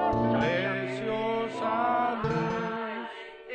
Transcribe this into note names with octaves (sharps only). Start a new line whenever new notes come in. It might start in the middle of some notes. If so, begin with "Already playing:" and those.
Already playing: A2 F3 A3 D4
A#2
C3
A2 F3 A#3 E4
D3
E3
F3